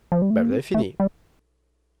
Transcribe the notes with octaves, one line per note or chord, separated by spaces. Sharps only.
F3
G3
A3
A#3
C4
A3
G3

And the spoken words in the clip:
Ben, vous avez fini